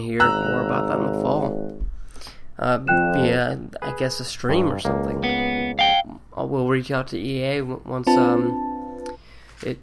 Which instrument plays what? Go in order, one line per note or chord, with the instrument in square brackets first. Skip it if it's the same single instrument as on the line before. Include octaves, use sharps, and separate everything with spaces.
[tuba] G#1 [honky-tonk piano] A#5 E6 F#6
[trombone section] F2 F3 [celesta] G5 F#6 E7
[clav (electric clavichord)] G#4 B4
G2
C#2 A#3
[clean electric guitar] B3
F5 G5
[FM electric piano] C4 D4 F4 B4 A5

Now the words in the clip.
to hear more about that in the fall uh, via, I guess, a stream or something. We'll reach out to EA once um, it,